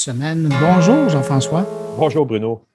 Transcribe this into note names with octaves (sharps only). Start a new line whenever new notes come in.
E3 G#3 F4 C#5
A3